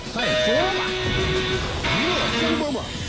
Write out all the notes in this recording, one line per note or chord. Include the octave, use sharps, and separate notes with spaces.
B4 D#5
B1 F#4
C2 A3
B2 A#3